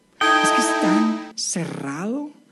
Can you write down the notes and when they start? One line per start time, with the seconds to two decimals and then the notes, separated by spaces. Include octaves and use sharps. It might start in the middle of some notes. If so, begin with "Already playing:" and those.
0.21 D#4 E4 A4 G5 D#6 G#6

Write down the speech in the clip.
es que es tan cerrado.